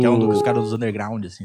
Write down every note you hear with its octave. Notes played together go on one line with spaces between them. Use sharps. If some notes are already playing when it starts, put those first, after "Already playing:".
G#4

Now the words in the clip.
Que é um dos caras dos underground, assim.